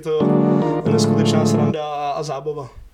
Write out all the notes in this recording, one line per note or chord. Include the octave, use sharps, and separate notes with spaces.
D3 F#3 G#3 A#3 D4
D#3 D4 F4 A#4
A2 D3 F3 G#3 A3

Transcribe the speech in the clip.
to neskutečná sranda a, a zábava.